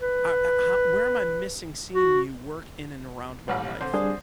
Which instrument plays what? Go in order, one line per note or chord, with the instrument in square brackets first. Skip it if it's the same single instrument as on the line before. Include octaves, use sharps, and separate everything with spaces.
[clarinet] B4
F#4
[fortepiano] A1 D#2 G3 [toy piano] B4 C#5 F#5
[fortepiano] D3 C4 C5
[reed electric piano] G3 D4 G#4 [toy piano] A#4 D5 D#6